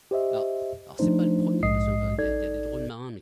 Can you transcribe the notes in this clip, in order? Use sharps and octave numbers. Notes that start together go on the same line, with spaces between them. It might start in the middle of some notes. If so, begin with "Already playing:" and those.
G4 C5 D#5 E5
F3 A3 D4 D#4 C5
A#1 G#2 G#3 D#5 D#6 C7
A1 D#4 A4 D5 G#6